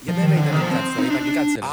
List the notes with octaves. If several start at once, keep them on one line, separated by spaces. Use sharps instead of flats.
F3
D#3
D3
D#3
F3
C4
D#4
D4